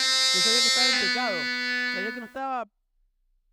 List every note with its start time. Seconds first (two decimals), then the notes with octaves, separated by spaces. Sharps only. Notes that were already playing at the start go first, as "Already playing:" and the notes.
Already playing: C4
0.93 B3